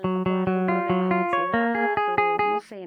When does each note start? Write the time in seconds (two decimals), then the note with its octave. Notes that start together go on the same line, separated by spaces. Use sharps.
0.04 F#3
0.26 F#3
0.47 F#3
0.68 F4
0.90 F#3
1.11 F4
1.33 C#5
1.54 A#3
1.75 G#4
1.97 G#4
2.18 G#4
2.39 G#4